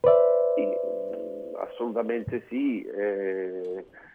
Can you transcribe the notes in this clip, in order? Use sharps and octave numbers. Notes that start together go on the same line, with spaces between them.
B4 C5 D5 E5